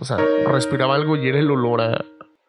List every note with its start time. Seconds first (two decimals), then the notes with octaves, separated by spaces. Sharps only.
0.18 D#4 A#4 C#5